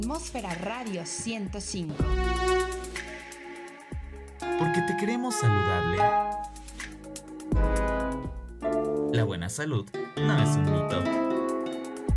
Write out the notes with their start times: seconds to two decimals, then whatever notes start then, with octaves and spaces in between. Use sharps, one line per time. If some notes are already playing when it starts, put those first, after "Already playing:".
1.92 F#4
4.42 F4 G#5
5.30 G#4
5.97 G#3 G#5
7.55 F2 C3 G#3 E4 B4
8.62 D2 D4 F4 E5
9.94 G4
10.17 D3
10.38 A3
10.67 G#3
10.90 C4
11.05 E4
11.30 F#4
11.66 F#5